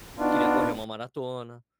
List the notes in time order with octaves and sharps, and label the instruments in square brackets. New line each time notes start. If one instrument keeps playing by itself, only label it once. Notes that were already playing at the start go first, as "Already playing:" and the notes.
[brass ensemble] B3 D4 D#4 F4 F#4